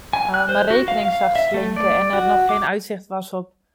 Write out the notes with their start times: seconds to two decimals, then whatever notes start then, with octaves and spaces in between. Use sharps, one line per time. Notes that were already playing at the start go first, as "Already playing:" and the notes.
0.13 G#5
0.34 F#6
0.49 C5
0.70 F#4
0.88 F5
1.00 F5
1.13 F5
1.35 E5
1.54 A3
1.76 D5
2.13 F#4
2.49 D6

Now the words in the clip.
uh, mijn rekening zag slinken en er nog geen uitzicht was op,